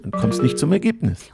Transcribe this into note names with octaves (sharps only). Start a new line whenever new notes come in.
F#3
A#4
F4
G#4